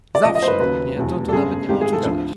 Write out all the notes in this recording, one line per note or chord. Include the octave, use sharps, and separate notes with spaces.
D5
C#2 C#3 F3 D#5
D#5
C5
B4
D#2 C#3 F#3 B4
F1 E2 B2 F#3
A4
G1 F#2 C#3 G#4
G#1 G#2 D#3 G4
G#4
A4
D2 D3 F3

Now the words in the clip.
Zawsze. Nie? To, to nawet nie ma o czym Znaczy, gadać.